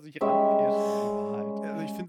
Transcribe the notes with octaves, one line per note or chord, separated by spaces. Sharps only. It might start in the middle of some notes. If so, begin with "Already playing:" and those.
G3 G#3 C#4 E5